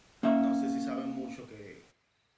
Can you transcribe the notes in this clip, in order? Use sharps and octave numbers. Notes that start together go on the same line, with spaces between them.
A#3 C#4 E5